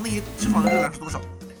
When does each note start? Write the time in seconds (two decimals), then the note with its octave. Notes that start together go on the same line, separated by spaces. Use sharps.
0.39 G#3 A3 E4
0.64 B3 C5 F#5